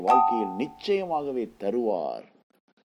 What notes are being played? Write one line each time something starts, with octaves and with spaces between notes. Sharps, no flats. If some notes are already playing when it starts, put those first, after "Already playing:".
F#5 G5 A5 D#6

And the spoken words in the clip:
வாழ்க்கையில் நிச்சயமாகவே தருவார்.